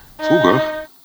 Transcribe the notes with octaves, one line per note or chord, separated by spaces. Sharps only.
D#4